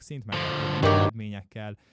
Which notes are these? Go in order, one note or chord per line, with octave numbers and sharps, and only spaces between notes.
D3 F3
G2 D#3 F#3 G4